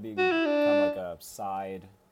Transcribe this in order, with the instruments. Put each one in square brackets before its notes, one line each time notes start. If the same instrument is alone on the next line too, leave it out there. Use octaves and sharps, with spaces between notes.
[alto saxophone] F#4
E4
D4